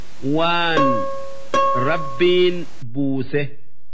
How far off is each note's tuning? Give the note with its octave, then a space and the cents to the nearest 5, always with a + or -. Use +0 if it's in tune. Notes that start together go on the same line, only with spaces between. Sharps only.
C#5 -25
C#5 -20